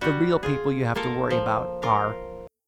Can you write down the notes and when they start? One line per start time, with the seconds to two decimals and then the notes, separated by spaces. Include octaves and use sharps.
0.01 G3 F#4
0.43 F4 G#4
0.96 A#3 F4 A4 A#4
1.30 F3
1.82 F4 A#4 F5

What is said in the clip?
The real people you have to worry about are,